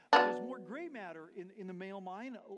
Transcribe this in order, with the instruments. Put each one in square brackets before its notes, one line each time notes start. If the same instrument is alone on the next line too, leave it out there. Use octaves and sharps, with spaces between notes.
[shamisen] F#3 B3 D4